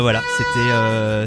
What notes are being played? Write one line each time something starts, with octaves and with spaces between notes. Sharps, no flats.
B4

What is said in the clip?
voilà, c'était euh,